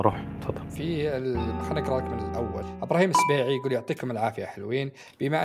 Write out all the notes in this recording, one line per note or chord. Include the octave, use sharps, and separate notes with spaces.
G1 E2 A#2 C#3 G#3
E2 D#3 F#3 A#3 G4 A5 D#6
G#5 B5